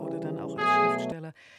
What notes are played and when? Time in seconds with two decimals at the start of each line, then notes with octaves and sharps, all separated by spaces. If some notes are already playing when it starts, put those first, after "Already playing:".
Already playing: C#3 E3 G3
0.58 B2 F#3 A3 G#4